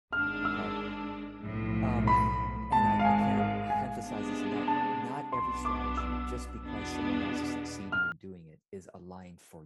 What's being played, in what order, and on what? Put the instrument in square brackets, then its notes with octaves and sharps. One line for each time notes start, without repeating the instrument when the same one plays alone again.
[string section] G#1 G#2 G#3 D4 [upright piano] F6
[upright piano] E6
[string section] B1 A2 F3
[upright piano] B5
[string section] G#1 G#2 G#3 [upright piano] A5
[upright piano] F5
G#5
F5
G#5
[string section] C3 G#3 B3 D4
[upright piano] A5
[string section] B1 B2 B3 D4 [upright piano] C6
[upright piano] D6
E6
[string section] E2 B2 B3 D4
[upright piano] F6